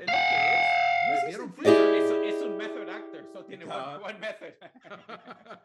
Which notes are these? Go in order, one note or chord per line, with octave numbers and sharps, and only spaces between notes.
F5 F#5
E4 G4 G#4 D5 D#5